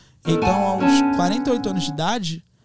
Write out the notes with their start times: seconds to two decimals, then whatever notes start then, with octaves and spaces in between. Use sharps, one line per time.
0.25 D#3 B3 E4 A4
0.41 G#2 G3 A3 F#5 G#5 A5
0.78 D3 B3 C#4 C#5 A5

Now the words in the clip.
Então aos 48 anos de idade,